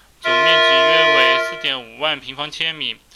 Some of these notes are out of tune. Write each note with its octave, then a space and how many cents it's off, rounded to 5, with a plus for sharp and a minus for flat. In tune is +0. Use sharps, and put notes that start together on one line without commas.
F4 +0 A#4 +0 E5 -15